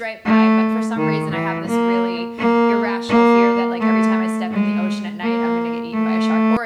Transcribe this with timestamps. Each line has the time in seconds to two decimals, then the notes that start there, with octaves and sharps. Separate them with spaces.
0.25 A3
0.97 D#3
1.32 E3
1.67 A#3
2.38 A#3
3.09 A#3
3.80 A3
4.51 G#3
5.22 A#3
5.93 A3